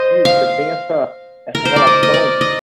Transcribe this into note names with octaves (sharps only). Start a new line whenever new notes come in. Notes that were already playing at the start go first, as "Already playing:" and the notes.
Already playing: C5 D#5
F5
A#4
C5
D5
D#5
D#5
D5
D#5